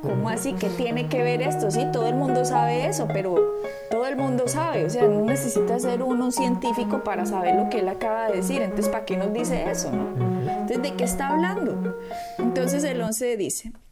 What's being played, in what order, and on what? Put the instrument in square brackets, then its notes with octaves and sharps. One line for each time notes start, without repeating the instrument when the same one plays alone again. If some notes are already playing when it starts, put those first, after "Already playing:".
Already playing: [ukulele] D#4
[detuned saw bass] C3 [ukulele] A#4
[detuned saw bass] F#3
[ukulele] A#4
[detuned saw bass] F#3
[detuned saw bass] F#3 [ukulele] A#4
[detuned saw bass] F3
[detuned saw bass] D#3 [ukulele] D#5
[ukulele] F#4
F#4
F#4
F#4
F#4
G#5
C#5
F5
G#4
C#5
F5
[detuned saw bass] C#3 [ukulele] C#5
[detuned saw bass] C3 [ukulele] C#5
[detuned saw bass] D#3 [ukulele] C#5
[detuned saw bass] D#3 [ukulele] G#4
[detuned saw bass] C#3 [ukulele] C#5
[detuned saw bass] F#3 [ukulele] G#4
[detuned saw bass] F#3 [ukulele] A#4
[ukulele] A#4
[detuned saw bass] F#3 [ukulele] A#5
[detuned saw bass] G#3 [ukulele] A#5
[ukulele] A#4
F4
F#5
F#4
C#5
[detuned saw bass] F#3 [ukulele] A#4
[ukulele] C#5
[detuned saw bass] G#3
[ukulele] C#5
[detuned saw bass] F#3 [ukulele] C#5
[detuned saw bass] F3 [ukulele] D#4
[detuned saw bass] F3 [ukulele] C#5
[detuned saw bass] G#3 [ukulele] F#4
[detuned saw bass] F#3 [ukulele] F#4
[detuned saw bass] G#3 [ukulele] F#5
[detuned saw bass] F#3 [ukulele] A#4
[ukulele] F5
A#5
A#4
A#4
F5
[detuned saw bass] F3 [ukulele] F#4
[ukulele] C#5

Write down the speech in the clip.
¿Cómo así? ¿Qué tiene que ver esto? Sí, todo el mundo sabe eso, pero todo el mundo sabe, o sea, no necesita ser uno científico para saber lo que él acaba de decir, entonces, ¿para qué nos dice eso, no? Entonces, ¿de qué está hablando? Entonces el 11 dice,